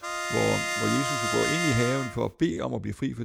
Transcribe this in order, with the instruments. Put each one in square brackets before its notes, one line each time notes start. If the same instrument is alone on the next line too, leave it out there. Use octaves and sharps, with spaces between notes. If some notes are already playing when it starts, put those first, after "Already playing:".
[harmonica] F4 D#5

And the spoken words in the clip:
hvor, hvor Jesus går ind i haven for at bede om at blive fri for